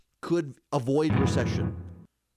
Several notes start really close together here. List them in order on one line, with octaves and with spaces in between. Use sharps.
G#2 B2 E3 F2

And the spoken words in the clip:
could avoid recession.